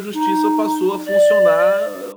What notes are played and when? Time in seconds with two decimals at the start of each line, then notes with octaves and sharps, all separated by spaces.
0.13 D#4
1.06 D5